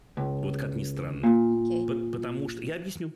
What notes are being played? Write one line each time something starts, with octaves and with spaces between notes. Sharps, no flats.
C#2
A#2